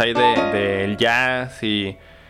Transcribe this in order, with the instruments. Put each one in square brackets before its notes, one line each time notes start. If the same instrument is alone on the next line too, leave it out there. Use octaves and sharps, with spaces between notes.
[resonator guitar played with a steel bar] D4 A4
C#4 F4 D#5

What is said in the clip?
ahí del de, jazz y,